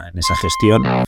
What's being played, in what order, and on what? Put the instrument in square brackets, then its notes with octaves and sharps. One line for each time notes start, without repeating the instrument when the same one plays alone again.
[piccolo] C6
C6
[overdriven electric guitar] B1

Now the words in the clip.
esa gestión,